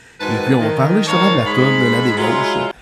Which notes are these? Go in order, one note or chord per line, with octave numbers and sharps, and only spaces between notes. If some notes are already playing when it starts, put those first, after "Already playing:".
G#2 D#3 F#4 B4 G#5 A5
D#3
G#2 D#3 A#4 C#5 F5 A5
G#2 G#4 B5
F#3 G#3 E4 F4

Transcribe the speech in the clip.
Et puis, on va parler justement de la toune, la débauche.